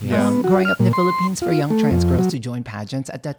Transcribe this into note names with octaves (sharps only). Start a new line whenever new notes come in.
B3
F#4
F6
A#2
C6
F4
A3
F2
F#3